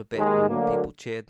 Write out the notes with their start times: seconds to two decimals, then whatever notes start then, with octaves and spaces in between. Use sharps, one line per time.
0.13 D#2 D#3 G#3
0.48 D2 D3 F#3 A#3